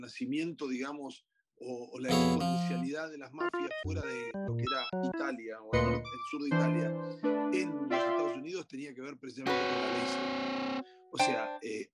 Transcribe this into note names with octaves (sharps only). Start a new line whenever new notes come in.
F2 B2 E4 G#4 C#5
F3
F4
F4
D#5
F#2
A#4
G3
A#2
E6
F#3
E4
D2 A#2 B4 D#5 C6 C#7
D6
E3 D4 C5
A3 D4 B4
F4 D5 E5 G5 C6
C4 F#4 B4 C#5
D4 C5 G5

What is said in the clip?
nacimiento, digamos, o, la exponencialidad de las mafias fuera de lo que era Italia o el, norte, el sur de Italia en los Estados Unidos tenía que ver precisamente con la ley seca. ¿no? O sea, eh,